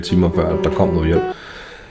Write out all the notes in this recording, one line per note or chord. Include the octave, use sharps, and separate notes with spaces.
G3
F#3
G3
F#3
G3
F#4